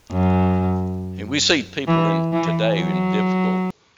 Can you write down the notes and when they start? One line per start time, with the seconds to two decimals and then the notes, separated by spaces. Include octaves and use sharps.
0.12 F#2
1.87 E3
2.32 E3
2.77 F#3